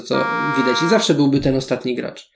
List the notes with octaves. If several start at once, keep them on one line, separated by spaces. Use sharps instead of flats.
A#3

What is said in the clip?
co widać, i zawsze byłby ten ostatni gracz.